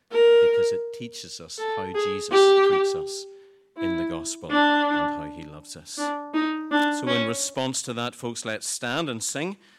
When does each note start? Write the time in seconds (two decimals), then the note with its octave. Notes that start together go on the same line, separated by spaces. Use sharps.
0.12 A#4
1.58 A4
1.94 G#4
2.31 G4
3.77 E4
4.50 D4
5.98 D4
6.34 D#4
6.71 D4
7.07 C#4